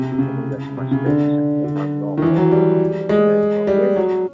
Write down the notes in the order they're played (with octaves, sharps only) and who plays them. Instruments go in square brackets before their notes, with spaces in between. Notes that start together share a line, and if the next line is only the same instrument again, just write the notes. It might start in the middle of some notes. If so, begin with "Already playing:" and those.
Already playing: [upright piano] C3
C3
C#3
C3
C#3
D3
D3
D#3
E3
F#3
G3
G#3
G3
F#3